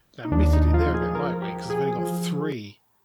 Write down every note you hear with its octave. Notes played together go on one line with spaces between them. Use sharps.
D#4
D#2 D4
D#4
F3 F4
G#4
F3 A#4
G4
F3
G#4
F3